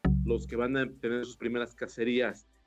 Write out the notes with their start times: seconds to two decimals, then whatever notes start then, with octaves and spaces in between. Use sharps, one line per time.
0.05 C2 C#3 F#3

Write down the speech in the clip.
los que van a tener sus primeras cacerías